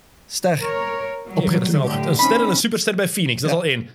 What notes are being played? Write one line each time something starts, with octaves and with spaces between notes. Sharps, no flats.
A#4 C#5
F#3 G3
A2 D3 G4
C4 C#4 D#4 B5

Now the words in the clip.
Ster. Zijn al een ster en een superster bij Phoenix, dat is al één.